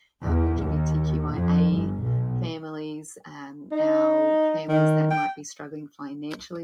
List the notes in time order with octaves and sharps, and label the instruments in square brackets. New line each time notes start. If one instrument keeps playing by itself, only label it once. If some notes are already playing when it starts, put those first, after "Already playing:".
[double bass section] E2
D#2
F2
G1
B1
[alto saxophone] D#4
D#3
G5